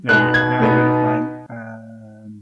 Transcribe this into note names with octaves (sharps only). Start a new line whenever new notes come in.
B2 B3 D#4 F#6
G#6
B2 B3 D#4